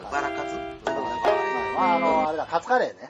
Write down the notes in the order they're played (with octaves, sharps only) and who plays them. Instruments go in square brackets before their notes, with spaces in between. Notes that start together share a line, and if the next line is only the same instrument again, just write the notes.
[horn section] E4 G4 F5
[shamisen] E3 [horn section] A#5
[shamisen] F4 G#4 D#5 [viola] G4
[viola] G#3 C4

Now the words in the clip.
バラカツ？うん、はいなんかわからへんけどはい、まあ、あの、うんあれだ、カツカレーね。